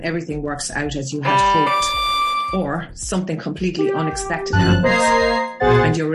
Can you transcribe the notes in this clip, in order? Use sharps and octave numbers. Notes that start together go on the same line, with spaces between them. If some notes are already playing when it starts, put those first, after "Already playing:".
G3
D6
G4
G1 F#2 F3 A5 F#6
A#3 C5 D#5 A#5 G#6 C7
A#1 B2 G#4 C5 F#5 A6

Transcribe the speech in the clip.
everything works out as you had hoped, or something completely unexpected happens, and you're